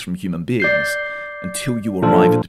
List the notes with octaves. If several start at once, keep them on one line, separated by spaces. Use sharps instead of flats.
D5 G6 C7
A#2 F3 D4 F4 A4